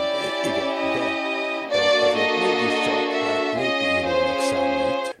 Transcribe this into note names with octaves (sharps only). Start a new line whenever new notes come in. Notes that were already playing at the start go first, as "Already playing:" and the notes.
Already playing: C#4 E4 G4 D5
D#5
A#3 D4 F#4 A4 D5
D#5
E5
C#4 F4 G#4 D#5
C5
C5